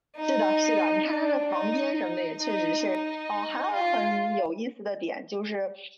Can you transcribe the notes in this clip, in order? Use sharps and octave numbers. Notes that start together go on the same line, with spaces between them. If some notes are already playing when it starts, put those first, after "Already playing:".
D#4
D4
D#4
D#4
D#4
D#4
F4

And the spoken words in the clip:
是的，是的，你看它的房间什么的也确实是哦。还有很有意思的点就是。